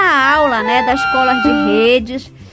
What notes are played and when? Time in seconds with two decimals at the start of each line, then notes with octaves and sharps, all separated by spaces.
0.24 A#5
0.61 B4 A5
0.94 G5 F6
1.44 D4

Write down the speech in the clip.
aula né, das escolas de redes,